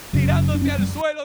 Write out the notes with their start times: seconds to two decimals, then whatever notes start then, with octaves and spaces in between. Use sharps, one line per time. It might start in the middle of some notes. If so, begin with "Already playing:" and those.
0.13 F#1 F#2 C#3
0.55 D4
0.62 C#4
0.78 G3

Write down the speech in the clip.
tirándote al suelo,